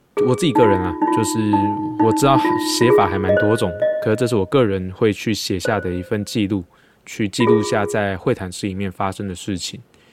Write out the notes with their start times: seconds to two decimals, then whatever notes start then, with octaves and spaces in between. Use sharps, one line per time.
0.17 G#4
0.55 D#4
0.63 F4
1.02 D#4
1.07 F4
1.53 D#4
1.99 D#4
2.35 D#4
2.45 F4
2.81 F4
2.90 G#4
3.29 D#5
3.37 C5
3.82 D#5
5.65 C5
7.40 F4
7.47 G#4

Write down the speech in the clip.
我自己个人啊，就是我知道写法还蛮多种的，可是这是我个人会去写下的一份记录。去记录下在会谈室里面发生的事情。